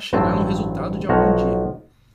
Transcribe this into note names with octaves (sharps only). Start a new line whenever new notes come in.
A1 G2 F#3 C4 A5
B1 F3 F#4 C#5 A#5